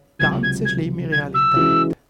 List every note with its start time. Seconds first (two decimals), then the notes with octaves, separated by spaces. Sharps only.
0.19 C#2 C3 F#3 G#6
0.42 G#6
0.65 G#6
1.11 G#6
1.34 E6
1.56 E3 G#3 C#4 F#4